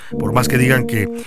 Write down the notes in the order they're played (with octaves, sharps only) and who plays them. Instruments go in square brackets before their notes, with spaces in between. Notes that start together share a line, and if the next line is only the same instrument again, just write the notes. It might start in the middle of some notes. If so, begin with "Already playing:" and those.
[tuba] D2 [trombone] A#3